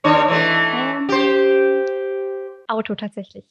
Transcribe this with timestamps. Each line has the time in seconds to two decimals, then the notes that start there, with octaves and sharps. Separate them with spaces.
0.04 D#2 D4 C#5
0.28 E3 A3
1.09 G4 C5